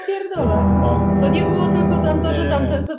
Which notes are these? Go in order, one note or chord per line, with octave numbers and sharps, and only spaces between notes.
G#1 E2 A#2 G3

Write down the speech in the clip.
pierdolę. No. To nie było tylko tamto, że Nie, tamten co